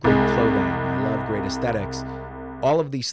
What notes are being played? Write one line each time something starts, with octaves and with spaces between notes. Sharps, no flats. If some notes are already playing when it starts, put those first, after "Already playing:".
C2 G#3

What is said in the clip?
great clothing. I love great aesthetics. All of these